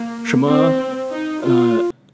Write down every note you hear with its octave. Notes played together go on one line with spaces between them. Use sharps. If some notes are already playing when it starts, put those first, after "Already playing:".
Already playing: A#3
C4
D#4
F4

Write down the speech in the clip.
什么呃。